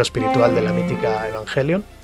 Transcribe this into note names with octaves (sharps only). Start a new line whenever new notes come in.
C4
F3
A4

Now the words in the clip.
espiritual de la mítica Evangelion,